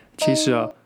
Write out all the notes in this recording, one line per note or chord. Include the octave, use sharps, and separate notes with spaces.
D#4